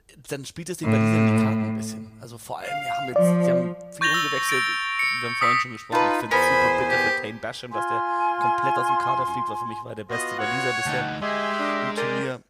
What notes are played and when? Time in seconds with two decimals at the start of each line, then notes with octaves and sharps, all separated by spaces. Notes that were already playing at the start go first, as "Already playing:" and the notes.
0.84 A2
2.65 F5
3.16 F3 D5
4.01 C#6 G6 A6 A#6 F7 G7
4.14 E6
4.49 A6 D7
4.99 C#7
5.41 D#6 E6 B6
5.92 D#4 F4 B4 A5
6.31 E2 B3 A#4 C5 G#5 B5
6.90 G4
7.70 F4 G#5 C6
10.10 B3 F4 F#4 D#5
10.39 C#5 F#5
10.86 D2 D#4 G5 A5
11.22 G#3 G4 D#5 E5 G#5 C6
11.59 D4 A#4
11.97 G4 A#4 D5 G#5 C6